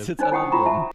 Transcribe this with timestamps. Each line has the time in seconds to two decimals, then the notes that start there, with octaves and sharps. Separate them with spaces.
0.19 D4 D#4 C5 C#5 G#5
0.32 E4 C#5 F#5 G5 C#6 D#6
0.52 E4 F4 A#5 C#6
0.66 E5 A5